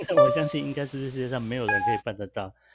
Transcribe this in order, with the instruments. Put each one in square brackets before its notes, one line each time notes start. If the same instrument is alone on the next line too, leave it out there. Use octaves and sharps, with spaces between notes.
[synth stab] D5
G#5